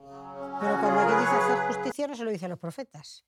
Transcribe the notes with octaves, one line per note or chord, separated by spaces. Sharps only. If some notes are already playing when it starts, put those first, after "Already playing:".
Already playing: C#3
F#3
C#4
C#3 F#4
F#4
C#3 F4 G#4
A#4
F#3 G#4 B4
C#5
C#3 G#4 B4
F#3